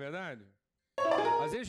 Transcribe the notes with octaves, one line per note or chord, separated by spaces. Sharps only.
C#5
E4
D5
G#4
A#4